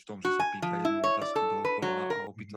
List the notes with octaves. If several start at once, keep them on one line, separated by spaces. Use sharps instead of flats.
F#4
G#5
F3
E4
C#5
D5
A4
B4
F#3
A#4